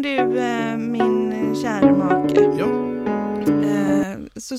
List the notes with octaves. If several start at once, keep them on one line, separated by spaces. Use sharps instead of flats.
D3 F#4
D3
B3 F#4
D3
D3 C#4
F#4
D3
G#4
B3
G#3
D3
D4